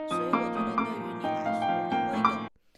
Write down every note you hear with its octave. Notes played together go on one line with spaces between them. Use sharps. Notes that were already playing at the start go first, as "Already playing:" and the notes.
Already playing: D#4
F3 D#6
A#3 D6
A2 D#6
A#3 D6
F3
D#4 G5
A2 F5
G5
F3 F5
A#3 G5
A2
D6